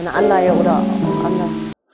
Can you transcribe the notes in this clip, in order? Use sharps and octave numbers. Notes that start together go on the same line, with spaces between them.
C#4 F4 F#4 A4 D5 F5
G3 A3 C#4 F4 C#5
D#3 E3 A3 D#4 E4 G4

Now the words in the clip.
eine Anleihe oder auch anders?